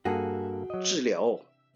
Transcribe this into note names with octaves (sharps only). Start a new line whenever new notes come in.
G2 A#3 F#4 G#4 A4
F#3 D#5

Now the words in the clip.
治疗、